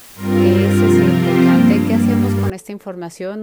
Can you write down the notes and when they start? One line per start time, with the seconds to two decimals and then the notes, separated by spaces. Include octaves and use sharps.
0.14 G2 G3 C4 F4 A#4
0.80 C3 F3 C4
1.12 G4 C5
1.46 G2 G3 A#3